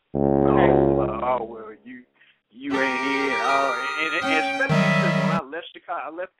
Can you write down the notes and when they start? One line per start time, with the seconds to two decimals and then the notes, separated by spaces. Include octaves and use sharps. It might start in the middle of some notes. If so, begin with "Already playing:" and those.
0.15 C#2
2.70 G4 A#4
3.44 D#6 F6
4.20 C#4 G5
4.69 D#3 F#3 G3 D#5 E5